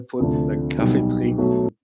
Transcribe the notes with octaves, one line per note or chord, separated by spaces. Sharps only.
D2 C3 F3 A3 D4
B1 B2 G3
B2 F#3 A3